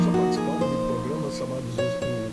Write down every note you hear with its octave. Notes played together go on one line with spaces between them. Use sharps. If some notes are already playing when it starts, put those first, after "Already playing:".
Already playing: F3 A#3 D#4
F#4
G#4
C5
C#5
C#5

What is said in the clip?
já participava de programas chamados o, o